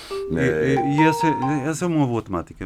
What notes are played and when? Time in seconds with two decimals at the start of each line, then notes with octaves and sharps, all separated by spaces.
0.11 G4
0.55 A#4
0.77 G5
0.98 A#4 A#5
1.21 A#5
1.42 G5 C6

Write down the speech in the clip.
E, Eh, e- e essa, essa é uma boa temática.